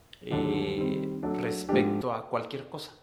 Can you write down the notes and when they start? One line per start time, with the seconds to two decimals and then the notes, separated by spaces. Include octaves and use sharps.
0.31 D#2 D3 F#3 A3 D4
0.77 D#3 G3 C4
1.23 F#3 A3 D4
1.69 G#2 F3 A3 D4 G4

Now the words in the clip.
eh, respecto a cualquier cosa.